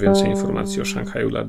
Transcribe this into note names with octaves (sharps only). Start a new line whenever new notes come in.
G3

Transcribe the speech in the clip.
więcej informacji o Szanghaju lat